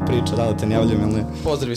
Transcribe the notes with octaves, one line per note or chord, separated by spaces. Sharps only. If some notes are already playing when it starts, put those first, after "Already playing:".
Already playing: G#1 F#2 D#3
D#2 C#3 F3 A#3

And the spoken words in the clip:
priča, da da te ne javljam ili ne. Pozdravi